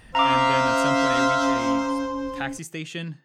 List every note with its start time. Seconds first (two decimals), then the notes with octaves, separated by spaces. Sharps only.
0.15 C#4 C5 E5 F5 A#5 D6